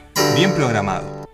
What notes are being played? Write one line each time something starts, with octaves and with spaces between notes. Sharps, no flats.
G2 D3 F#3 G3 A#5 B5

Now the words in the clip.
bien programado.